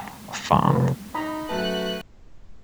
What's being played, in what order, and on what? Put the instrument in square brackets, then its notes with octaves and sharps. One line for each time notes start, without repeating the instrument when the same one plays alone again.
[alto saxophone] D#4 [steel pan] A#5 B5
[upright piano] F#2 A3 A5 [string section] F#4 F#6 [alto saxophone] B4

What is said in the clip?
vad fan.